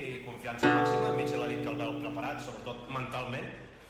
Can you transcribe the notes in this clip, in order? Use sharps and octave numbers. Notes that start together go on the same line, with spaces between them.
B2 D3 D4